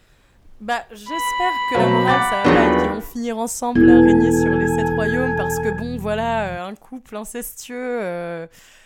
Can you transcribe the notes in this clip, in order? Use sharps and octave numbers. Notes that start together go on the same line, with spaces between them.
B5
B2 F#3 C4 F5 A#5
F#5 D6 A6
D#2 F3 F#3 B3 D4 G#4 B4
E1 A#2 E3 B3 E4 A4 G#5